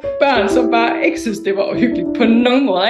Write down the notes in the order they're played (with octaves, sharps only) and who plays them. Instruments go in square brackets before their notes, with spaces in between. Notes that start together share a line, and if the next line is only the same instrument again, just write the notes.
[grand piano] C#5
G4
E4
E4
D4
D4
C#4